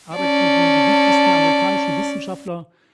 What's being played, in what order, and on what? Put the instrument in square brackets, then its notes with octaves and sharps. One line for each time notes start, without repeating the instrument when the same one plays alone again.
[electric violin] C#4 D5 [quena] A5